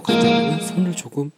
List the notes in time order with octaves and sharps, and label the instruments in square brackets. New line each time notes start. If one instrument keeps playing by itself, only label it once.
[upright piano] F3 G#3 [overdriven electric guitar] A#3
[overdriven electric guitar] A#3